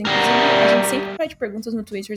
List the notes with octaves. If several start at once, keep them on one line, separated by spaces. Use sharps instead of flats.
G3 A#4